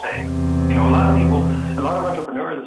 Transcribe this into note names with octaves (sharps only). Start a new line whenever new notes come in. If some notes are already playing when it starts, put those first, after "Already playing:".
E2 C3